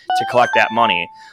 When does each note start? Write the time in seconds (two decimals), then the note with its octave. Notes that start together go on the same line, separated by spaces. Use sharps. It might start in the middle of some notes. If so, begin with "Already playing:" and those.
0.10 F#5
0.21 G5
0.32 E5
0.42 G6
0.53 A5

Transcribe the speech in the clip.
to collect that money.